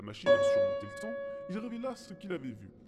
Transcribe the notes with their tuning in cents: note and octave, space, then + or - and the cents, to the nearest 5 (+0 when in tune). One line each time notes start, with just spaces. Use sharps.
C#5 +10